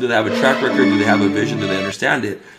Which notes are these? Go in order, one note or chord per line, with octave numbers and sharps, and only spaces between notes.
A#3 A4 B4 C5 D#5 E5
G#3 D4 C#6 A6 C#7
D3
D5 E5 C#6 E6